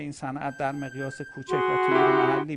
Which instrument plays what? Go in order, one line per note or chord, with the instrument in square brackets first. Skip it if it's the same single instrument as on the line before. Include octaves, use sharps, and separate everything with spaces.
[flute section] G6
F#4 G#4 C6
[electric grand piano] E4 G4